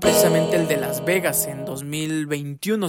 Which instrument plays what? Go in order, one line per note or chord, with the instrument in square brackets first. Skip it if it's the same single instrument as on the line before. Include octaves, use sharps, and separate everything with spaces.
[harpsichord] E2 B2 G#3 A#4 B4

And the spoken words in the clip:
precisamente el de Las Vegas en 2021,